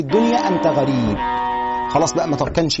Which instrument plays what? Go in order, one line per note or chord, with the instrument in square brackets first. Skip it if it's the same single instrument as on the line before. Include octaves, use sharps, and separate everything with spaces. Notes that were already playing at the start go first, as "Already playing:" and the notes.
[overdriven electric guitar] G#2 D4 [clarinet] D#4
[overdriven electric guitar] B2 [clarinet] A#5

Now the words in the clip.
الدنيا أنت غريب. خلاص بقى ما تركنش